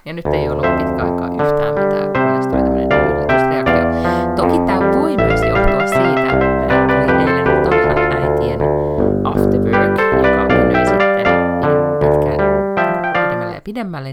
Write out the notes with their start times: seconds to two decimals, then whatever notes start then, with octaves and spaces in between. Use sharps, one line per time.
0.25 D2
0.63 F2 C5 E5
1.02 F2
1.39 D3
1.77 G3
2.15 C3 C5 E5
2.53 C2
2.91 D2 D5 F5
3.29 C3 E5 G5
3.66 E2 D5 F5
4.05 F3
4.43 F2
4.81 G3
5.18 A1 E5
5.30 F5
5.42 E5
5.55 G3 F5
5.67 E5
5.80 F5
5.92 C3 E5
6.04 F5
6.17 E5
6.29 C2 F5
6.41 C5 E5
6.70 C3 B4 D5
6.89 B4 D5
7.08 F2 G4 B4
7.27 A4 C5
7.46 D2 G4 B4
7.71 F4 A4
7.84 D2
7.97 F4 A4
8.22 D2
8.60 D2
8.98 G1
9.35 G1
9.73 G3 G4 B4
9.98 A4 C5
10.12 C2
10.24 B4 D5
10.49 B1 D5 F5
10.74 E5 G5
10.87 G3
11.00 D5 F5
11.25 F2 D5 F5
11.63 D3
12.01 D2
12.39 G3
12.77 F3 E5 G5
13.04 G5
13.15 F3 D5 F5